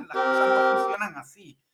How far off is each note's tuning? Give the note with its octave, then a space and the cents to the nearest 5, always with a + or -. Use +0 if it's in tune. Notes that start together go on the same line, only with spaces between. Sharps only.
C4 +0 G4 -25 A#4 +0